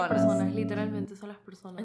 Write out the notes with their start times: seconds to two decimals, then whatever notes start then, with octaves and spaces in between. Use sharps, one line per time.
0.11 A2 F#3 A#3 C#4 E5